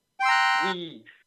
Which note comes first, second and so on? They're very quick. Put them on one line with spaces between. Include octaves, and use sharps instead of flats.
G5 C6 E6 A#5 F#6